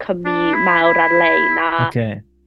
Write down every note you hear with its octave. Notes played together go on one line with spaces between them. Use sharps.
D4
E4
E4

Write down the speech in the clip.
cymni mawr ar-lein a okay.